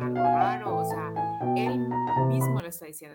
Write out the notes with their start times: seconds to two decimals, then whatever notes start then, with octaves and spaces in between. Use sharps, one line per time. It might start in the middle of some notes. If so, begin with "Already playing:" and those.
Already playing: B2
0.16 F5
0.24 G#5
0.33 G5
0.41 F#5
0.65 A2 E3 G5
0.90 A5
1.16 G#5
1.41 B2 G5
1.66 A5
1.91 A#5
2.07 A#5
2.16 C3 E3 A5
2.41 B5